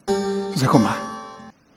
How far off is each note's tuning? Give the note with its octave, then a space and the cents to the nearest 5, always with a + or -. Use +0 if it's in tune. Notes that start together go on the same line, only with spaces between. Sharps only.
G3 +0 G4 +15 A#4 -40
A3 +0 C4 +0 D5 -40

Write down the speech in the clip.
som ska komma.